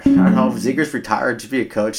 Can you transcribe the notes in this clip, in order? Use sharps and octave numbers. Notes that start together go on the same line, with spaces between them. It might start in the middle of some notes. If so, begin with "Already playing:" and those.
C#4
F#3
A3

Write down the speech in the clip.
I don't know if Zegras retired to be a coach.